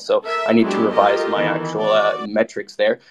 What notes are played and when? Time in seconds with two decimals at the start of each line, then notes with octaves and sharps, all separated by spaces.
0.23 A4 A#4 E5
0.61 F#3 G#3 B3 D4 E4 G4
0.92 F4 G4 A4 A#4 D#5
1.37 D#3 E3 B3
1.79 F#4 D5